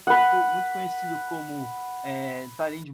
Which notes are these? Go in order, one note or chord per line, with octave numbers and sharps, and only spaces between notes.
B4 F#5